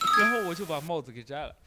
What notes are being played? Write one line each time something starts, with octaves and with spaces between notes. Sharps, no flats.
E6
D#6
G#6
D7